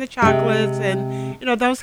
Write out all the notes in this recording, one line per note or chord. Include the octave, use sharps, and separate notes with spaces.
C3 G#3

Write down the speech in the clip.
the chocolates, and you know those